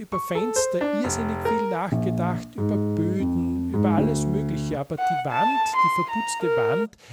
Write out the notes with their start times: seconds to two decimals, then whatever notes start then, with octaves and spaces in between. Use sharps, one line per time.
0.12 C#6
0.35 A4
0.56 C5
0.81 D4
1.04 F1
1.45 A#4
1.92 A#1
2.58 G#2
3.20 F2
3.74 G#2
3.98 D2
4.99 F#5
5.31 A5
5.76 C6
6.10 A#5
6.42 A#4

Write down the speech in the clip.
über Fenster irrsinnig viel nachgedacht, über Böden, über alles Mögliche, aber die Wand, die verputzte Wand,